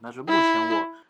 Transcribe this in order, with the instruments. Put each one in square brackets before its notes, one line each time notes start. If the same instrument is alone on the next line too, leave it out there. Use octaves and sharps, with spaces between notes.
[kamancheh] E4